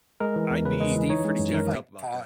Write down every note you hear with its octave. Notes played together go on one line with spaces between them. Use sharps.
G#3 A#4
E3
E2
C#3 B4
G#3
E3
D#4 C#5
G#3
F#2
D#3 A#4